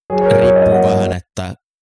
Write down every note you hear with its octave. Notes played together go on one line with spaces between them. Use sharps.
F#3 G#4
C#5
A#4
F#2 C#5
D#5
A#3 F#5